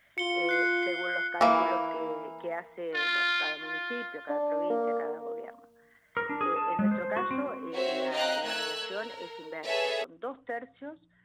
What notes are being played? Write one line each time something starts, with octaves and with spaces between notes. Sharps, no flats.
F4 C#7 G7
F#6 C7 C#7
C7
E3 A#3
F4
F4
D4
A#3
A#4
D4
G#4
A5
G#3
C5
F#4
C4
C4 F#4 C#5 E5
D#5 F5 G5 A#5 F#6
A3 A#4 E6 F#6 G#6
A#4
G#4 A4 B4 C#5 E5